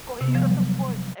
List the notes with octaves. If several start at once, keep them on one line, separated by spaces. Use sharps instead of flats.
C3
B3
F3
G3
F#3